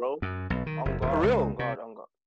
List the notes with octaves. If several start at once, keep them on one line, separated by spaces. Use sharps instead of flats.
F#2
B1
D#3
F#1
D#1
C#2
C3